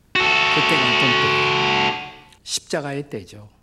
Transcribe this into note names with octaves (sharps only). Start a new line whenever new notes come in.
F#4 A4